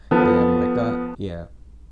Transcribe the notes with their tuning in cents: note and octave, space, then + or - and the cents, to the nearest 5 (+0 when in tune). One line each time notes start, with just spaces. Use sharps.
F3 +0 B3 +0 A4 +20